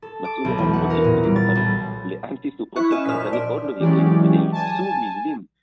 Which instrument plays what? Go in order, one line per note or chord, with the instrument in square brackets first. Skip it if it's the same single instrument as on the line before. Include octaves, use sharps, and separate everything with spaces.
[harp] A4
D6
B1
E2
F#5
A#4
A#2
G3
A6
B1
[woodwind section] E4 [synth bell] C#6 F#6
[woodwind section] C#4 [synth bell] D#5 E7
[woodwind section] F#2 A#2 F3 [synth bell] F6 B6
[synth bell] D5
[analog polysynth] E3 F#3 G#3 C#4 G4 D5
G#5 A5